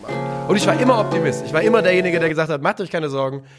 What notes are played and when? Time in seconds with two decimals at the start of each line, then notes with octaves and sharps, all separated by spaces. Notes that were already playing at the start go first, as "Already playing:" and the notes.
0.08 C#3 F3 A#3 G#4
0.60 C#3 F3 A#3 D#4
0.74 E4
0.86 F4
0.99 F#4
1.11 E3 A3 G4
1.62 E3 A3
2.13 B2 F#4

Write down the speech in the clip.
macht. Und ich war immer Optimist. Ich war immer derjenige, der gesagt hat, macht euch keine Sorgen.